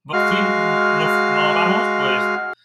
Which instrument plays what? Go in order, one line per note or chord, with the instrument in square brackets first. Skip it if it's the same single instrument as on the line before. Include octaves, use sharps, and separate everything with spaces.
[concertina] G#3 F#4 F5 F6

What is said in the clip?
fui, no, no vamos, pues